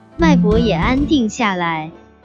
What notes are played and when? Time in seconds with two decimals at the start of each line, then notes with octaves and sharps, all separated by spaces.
0.19 F3
0.51 E3
0.82 A#2
0.97 A2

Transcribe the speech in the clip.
脉搏也安定下来。